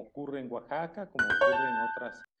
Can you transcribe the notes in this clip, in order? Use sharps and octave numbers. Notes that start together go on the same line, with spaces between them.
F#6
G6
C#5
A5